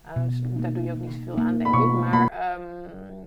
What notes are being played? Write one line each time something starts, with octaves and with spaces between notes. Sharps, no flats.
B2
A#3 D#4
B2
A#3 D#4
B5
B2 C#6
A#3 B5